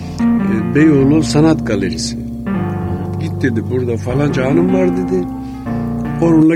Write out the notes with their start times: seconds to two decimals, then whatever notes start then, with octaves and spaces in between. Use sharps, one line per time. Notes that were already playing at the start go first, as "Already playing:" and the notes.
Already playing: F1 F2 D3
0.19 A#3
0.39 G3
0.58 F3
0.78 F3
0.97 C2 A#2
2.47 G3
2.54 G1 G2 D3 F3
4.09 C2 A#2 D3
4.29 F3
4.49 C4
4.68 C4
5.66 A#1 A#2 D3
6.05 D3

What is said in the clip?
Ee, Beyoğlu Sanat Galerisi. Hı hı. Git dedi burada falanca hanım var dedi. Onunla